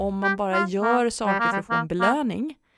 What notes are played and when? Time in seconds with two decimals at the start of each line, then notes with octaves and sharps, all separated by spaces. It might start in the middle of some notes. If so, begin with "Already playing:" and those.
0.23 G4
0.53 F4
0.82 A#3
1.26 G3
1.39 A#3
1.52 G3
1.70 A#3
2.01 A#3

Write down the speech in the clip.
Om man bara gör saker för att få en belöning,